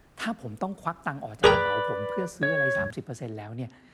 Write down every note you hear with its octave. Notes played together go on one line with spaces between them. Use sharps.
G#4 A#4 B4 D5 G5 B5
C#5